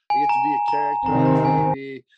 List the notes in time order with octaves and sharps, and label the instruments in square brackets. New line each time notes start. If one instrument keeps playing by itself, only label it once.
[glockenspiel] G#5
A#5
A#5
[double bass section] C3 D#3 C4 [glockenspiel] A#5
[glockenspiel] A#5
G#5